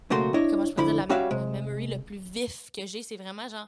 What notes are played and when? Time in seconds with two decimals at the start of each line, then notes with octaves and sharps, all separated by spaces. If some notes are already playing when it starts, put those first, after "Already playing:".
0.10 B1 C#3 A3 A#3 F#4 C6
0.34 D4 E4 C#5 D#5
0.77 F2 D3 E4 B5
1.09 G3 C#4 F#4 C#5 E5 F5
1.31 C3 G#3